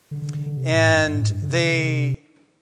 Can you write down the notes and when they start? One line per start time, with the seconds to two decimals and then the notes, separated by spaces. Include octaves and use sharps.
0.11 D3
0.22 D3
0.34 D3
0.46 D3
0.57 C3
0.73 A2
0.88 G2
1.03 G2
1.15 A2
1.27 G2
1.42 D3
1.49 C3
1.61 D3
1.73 C3
1.79 D3
1.84 C3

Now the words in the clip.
And they